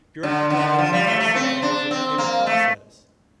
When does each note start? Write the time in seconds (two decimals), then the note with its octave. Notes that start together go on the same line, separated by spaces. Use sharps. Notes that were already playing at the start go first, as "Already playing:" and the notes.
0.23 D3
0.50 D3
0.78 F3
0.93 G3
1.07 A3
1.21 A3
1.35 C4
1.62 D4
1.91 C4
2.18 A#3
2.47 A3